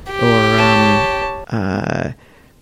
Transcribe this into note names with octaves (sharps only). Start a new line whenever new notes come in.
G4
C#5 A5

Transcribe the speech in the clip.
or um, uh,